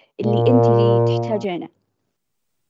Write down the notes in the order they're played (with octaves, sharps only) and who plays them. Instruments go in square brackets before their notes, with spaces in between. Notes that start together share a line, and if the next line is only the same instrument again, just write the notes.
[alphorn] A#2